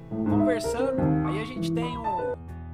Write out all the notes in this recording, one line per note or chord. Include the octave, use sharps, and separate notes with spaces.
A2
G#2
E5
A#4
C4
D#2
C#6
E3
B5
A5
B4